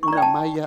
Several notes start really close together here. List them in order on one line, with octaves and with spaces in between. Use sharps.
C#6 A#5 D5 G5 A5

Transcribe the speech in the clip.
una malla